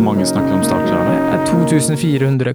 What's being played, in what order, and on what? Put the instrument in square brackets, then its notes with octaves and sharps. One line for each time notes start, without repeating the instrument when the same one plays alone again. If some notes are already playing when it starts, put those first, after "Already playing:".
Already playing: [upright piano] C#3 F#3 A#3
[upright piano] C#4 [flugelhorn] D#4
[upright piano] C#3
A#3
F#3
C#4
C#3
A#3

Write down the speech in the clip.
mange snakker vi om startere her, da? Er 2400,